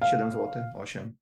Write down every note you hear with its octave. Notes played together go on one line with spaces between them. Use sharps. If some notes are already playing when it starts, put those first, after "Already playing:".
F5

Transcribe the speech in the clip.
7 zł, 8,